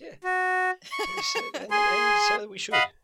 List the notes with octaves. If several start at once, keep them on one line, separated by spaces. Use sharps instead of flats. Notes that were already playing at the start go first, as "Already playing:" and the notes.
F#4
C#6
G#4 G#5 C6
D#5 F5 F#5 B5